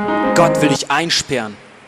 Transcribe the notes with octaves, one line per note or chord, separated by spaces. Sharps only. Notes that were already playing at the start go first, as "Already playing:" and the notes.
Already playing: G#3
D#4
C4
D#3
G#3